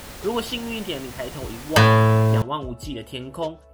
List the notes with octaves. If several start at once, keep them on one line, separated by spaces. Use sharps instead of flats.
A2